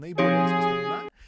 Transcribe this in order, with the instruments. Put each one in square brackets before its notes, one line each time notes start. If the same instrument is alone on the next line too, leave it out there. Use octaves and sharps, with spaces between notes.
[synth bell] F3 C4 D#4 G4 C#5 [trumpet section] G#4